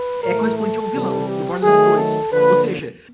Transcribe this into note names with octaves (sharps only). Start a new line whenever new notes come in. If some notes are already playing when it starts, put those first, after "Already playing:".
Already playing: B4
A2 E3 A3 A#4
A4
C3 E3 G3
G4
D#3 F#3 A3 G#4
A4
D3 F3 A#3 B4